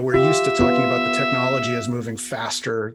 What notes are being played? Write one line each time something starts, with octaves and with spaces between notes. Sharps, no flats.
F4 G4 E5
B3 F4